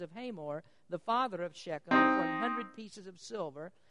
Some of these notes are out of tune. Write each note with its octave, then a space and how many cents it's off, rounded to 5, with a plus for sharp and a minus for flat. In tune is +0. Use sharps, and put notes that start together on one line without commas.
C4 +0 D#4 +0